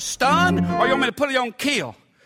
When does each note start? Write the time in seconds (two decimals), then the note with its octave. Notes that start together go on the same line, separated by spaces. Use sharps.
0.23 F#2 F3 C#4
0.69 G1 A3 F4 A#4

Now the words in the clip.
stun or you want me to put it on kill?